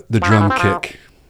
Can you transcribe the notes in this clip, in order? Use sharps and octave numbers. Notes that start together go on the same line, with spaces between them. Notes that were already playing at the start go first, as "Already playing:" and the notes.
F3
E4
E3
C4
F3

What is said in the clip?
the drum kick